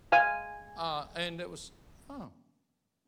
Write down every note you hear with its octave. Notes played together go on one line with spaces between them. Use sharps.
G#3 F5 G#5